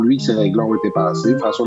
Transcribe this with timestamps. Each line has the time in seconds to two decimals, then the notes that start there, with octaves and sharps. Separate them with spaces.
0.17 D3 G#3
0.37 D#3
0.68 G#4 A#4 C6
0.95 E3 G4 D6
1.23 C#3 C#4 C5 G6
1.40 A#4 C6 C#6 D#6 F6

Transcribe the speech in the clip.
lui que ces règles ont été passées. François